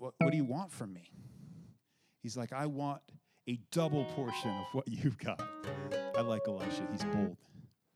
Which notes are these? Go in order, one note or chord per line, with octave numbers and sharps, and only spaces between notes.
E3 E5 C#7
E3 F#4
D#4
G5 B5 C6
C5 G#5 B5
D#4
G2 C#3
C#4 B4
C#5
C4 D4 D#4
E2 G#3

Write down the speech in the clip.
What, what do you want from me? He's like, I want a double portion of what you've got. I like Elisha, he's bold.